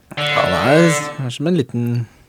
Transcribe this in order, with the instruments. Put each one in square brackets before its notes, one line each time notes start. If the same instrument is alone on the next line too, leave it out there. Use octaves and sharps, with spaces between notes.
[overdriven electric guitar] D3